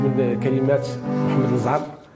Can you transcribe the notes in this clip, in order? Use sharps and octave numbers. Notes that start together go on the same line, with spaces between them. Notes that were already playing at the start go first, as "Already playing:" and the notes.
Already playing: B2 G#3 C4
B2 B3
D3 G3 B3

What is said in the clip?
من كلمات محمد الزعر